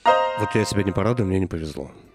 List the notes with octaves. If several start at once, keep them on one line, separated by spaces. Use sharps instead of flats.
C5 D#5 F5 A#5